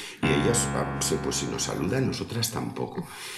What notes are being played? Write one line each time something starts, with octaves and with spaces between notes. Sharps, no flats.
C#2 E7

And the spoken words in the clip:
y ellas, ah, pues si nos saludan, nosotras tampoco.